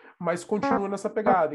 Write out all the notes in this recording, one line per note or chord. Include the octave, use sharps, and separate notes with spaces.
C#4
A#3 C4
A3 B3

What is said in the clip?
mas continua nessa pegada.